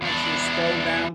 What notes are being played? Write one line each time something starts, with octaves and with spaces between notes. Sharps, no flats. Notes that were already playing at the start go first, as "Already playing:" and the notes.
E2 D4